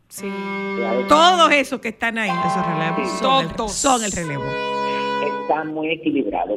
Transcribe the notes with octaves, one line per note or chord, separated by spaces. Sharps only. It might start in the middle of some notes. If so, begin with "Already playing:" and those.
G3
F#3 G3 A3 F5 G5 C6
C#2 G#3 B4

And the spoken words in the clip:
Sí. Lo- Todos esos que están ahí Esos relevos. Sí. son, el, Todos. son el relevo. Está muy equilibrado.